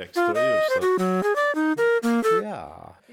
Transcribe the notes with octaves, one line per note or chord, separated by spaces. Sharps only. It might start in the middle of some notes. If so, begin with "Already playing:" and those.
F4
D#5
C5
F#4
F#3
G#4
D5
D#4
A#4
A#3
A4